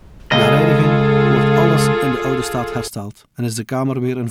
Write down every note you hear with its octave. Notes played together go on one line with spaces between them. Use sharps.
C#2 F4 G#4 A4 D#5